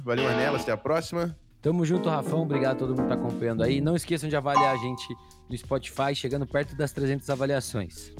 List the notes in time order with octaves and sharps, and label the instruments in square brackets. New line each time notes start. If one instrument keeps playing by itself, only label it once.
[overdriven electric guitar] E2 [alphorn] A3
[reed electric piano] G#3 C4 A#4
D#3 F3 C#4 G4
B3 D4 E4 A4 B4 C5
F#3 A#3 C4 C#4 D#4
E2 G#2 D#3
[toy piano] G5 B5 C6 D6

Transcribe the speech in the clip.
Valeu, Arnelas. Até a próxima. Tamo junto, Rafão. Obrigado a todo mundo que tá acompanhando aí. Não esqueçam de avaliar a gente no Spotify, chegando perto das 300 avaliações.